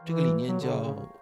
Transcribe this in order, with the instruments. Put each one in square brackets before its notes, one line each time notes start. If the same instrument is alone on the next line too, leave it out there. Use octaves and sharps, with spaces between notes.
[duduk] E3
F#3
D3
C#3
C#3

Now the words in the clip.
这个理念叫